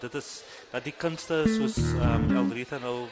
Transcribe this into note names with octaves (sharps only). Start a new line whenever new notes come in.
A3
D#2 A#2
F1 D#2 A2 D3
G3 C#4